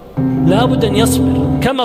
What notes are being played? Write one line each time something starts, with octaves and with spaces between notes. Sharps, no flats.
E1 C3 C4
D#2
C3 C4
D3
F1 B3
C4
F2
B3
D3 C4
B3
D2
C4